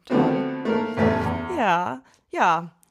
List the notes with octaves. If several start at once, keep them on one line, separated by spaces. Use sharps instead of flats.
D3 F3 A3 B3 C4 F#4
A3 A#3 A#4
A1 E2 A3
E2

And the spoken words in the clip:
Toll. Ja, ja.